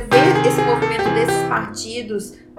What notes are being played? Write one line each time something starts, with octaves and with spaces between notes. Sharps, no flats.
C3 D#3 G4
G#4
G#4
A4
G4
C3 E3 G#4
G4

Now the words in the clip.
vê esse movimento desses partidos.